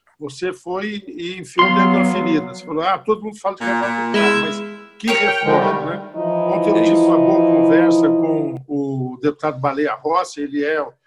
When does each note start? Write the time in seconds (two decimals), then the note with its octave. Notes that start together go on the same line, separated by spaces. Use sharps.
1.59 F#3 B3 F5 C6
3.60 A#2
3.81 A#2
4.14 E2 G#3 E4 E5
5.08 G4 A#4 C#5
5.26 G5
5.44 D3 F3 G#3
5.58 D#3 G3 A3
6.16 E3 F3 D#4 E4